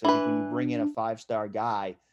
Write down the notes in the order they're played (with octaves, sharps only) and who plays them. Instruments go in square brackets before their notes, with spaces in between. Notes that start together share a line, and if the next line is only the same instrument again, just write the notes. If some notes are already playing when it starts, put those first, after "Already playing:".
[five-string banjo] E3 B4 [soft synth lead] D4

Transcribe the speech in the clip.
So I think when you bring in a five star guy